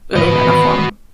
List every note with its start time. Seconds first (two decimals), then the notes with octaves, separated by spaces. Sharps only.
0.16 G#2 D#3 E3 F#4 B4 D#5